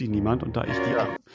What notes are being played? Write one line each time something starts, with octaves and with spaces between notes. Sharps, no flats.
D#2
C#4 F4 F#4 A#4 C#5 D5